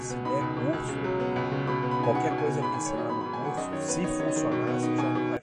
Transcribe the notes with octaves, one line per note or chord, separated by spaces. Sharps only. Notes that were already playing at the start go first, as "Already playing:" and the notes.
Already playing: C#2 B2 G#5
B3
D#4 B5
C#2
B2
C#2
C#3
F#3
B3
C#2
C#3
B2 B5
B3
B5
D#4 G#5
B2 F#5
B2
G#5
B3
G#2 B5
G#5
D#3
C#5
F#3 D#5
B3 B5
B5
G#2
G#5
D#3 F#5
F#2 D#5
D#3 C#5
B3 B4
D#4 C#5
F#2 C#5
D#5
D#3
B2
B3
D#4
B2 G#5
B2